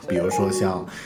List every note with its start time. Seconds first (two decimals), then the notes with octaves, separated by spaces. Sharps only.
0.08 C5
0.16 D5
0.24 A#4
0.31 G#5
0.39 F#4